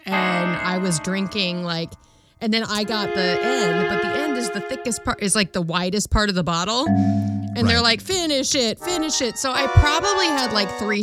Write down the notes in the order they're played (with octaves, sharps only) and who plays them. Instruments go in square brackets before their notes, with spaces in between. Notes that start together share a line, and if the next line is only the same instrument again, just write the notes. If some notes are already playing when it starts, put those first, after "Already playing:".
[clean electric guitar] A3 D4 D#4 G#4 C5
[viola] F4 G#4
[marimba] G#2 G3 G#3 C#4
[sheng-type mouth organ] D#4 G4 A4
A#5
F4 F#4 B4 D5 D6
G#4 D5 A5 F#6
B3 C#5 A#5